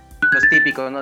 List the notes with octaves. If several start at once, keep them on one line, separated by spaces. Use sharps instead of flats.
F#6
G#6
A6
A6